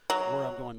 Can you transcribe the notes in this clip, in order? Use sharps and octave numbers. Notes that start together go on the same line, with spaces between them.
F#3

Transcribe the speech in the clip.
where I'm going.